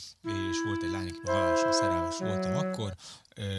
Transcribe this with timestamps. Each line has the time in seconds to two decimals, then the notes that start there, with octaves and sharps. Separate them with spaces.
0.25 E4
1.26 E4 C5
2.19 F#3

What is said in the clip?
És volt egy lány, akiben halálosan szerelmes voltam akkor,